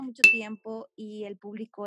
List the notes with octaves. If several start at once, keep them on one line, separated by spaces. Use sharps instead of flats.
E7